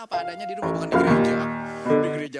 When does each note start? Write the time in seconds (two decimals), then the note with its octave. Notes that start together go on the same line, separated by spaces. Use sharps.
0.13 F5
0.62 A1
0.92 A#1 F#2 A#3 F#4 F5 F6
1.07 D#2 A#2
1.85 B2 D3